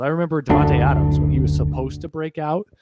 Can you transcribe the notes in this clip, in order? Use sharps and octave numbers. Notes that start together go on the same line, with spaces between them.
F#1 D2 D3 D4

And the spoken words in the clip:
I remember Davante Adams when he was supposed to break out.